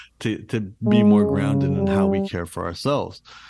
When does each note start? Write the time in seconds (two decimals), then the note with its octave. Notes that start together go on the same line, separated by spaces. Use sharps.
0.86 G#3
1.28 C#3
1.76 G3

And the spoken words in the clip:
to, to be more grounded in how we care for ourselves.